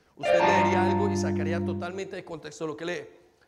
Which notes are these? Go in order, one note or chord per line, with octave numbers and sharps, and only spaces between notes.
C5 D5 F5
G2 F4 F5 A5 A#5